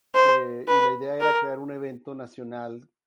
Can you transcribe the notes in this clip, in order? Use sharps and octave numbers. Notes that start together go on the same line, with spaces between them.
C5
B4
A#4